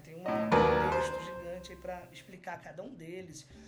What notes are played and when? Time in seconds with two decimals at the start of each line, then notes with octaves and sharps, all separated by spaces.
0.26 A2 D#5
0.52 D#2 D4 F#4 A#4 B4 B5
0.92 C5